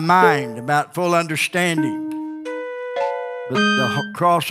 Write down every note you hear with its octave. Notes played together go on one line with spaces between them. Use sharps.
A4 D5
D#4
B4
C#5 F5 A5
G#3 G#4 D#6 G6